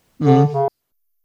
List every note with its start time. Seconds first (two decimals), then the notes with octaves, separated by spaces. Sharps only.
0.23 D3
0.51 C#3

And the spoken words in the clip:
Mm.